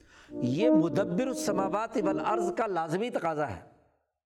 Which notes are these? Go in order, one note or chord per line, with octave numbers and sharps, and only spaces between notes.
B1 A#2 D4
D#4
B1 A#2 D4
D#4
C#2 C#3 E3
D#2 D3 D#4
F4